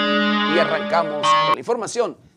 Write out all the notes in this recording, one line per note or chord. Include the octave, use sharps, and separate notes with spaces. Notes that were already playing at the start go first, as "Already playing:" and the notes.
Already playing: G#3 D4
D#3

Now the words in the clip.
Y arrancamos con la información